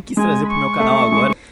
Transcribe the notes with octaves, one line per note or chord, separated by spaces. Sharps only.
G#3 G#5
B5
C#6
A3
G#3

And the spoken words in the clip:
quis trazer pro meu canal agora,